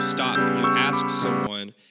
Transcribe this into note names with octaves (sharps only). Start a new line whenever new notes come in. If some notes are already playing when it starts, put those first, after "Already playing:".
Already playing: C#3 G3 B3 E6 F#6 G6
C#3 G3 B3 E6 G6
C#6 E6
B5 D6
C#3 G3 B3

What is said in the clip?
stop and you ask someone,